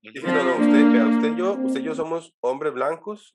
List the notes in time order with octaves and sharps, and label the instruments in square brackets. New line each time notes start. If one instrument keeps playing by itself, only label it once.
[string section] F3 [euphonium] C4
[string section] A#3 [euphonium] D4
[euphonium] C4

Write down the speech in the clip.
Sí, sí, no, no, usted, vea, usted y yo, usted y yo somos hombres blancos,